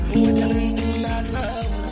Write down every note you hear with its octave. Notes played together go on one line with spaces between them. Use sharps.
A3 C#4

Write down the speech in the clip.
wata nan in samu